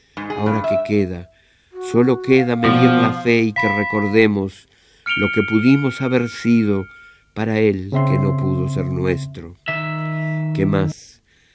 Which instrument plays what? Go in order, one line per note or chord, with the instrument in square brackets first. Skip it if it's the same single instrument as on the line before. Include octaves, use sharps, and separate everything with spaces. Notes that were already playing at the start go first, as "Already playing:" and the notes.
[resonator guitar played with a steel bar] G#2
G#4
G2
E5
[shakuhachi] F#4
F5
[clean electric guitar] B2 D5 [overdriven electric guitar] F3
[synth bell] F5 B5 [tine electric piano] B6
[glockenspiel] F6 C#7 D7 F7 G7
[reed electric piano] C#3 C4 E5 C6
[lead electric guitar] D#3 E5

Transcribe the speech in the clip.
Ahora que queda, solo queda medir la fe y que recordemos lo que pudimos haber sido para él que no pudo ser nuestro. ¿Qué más?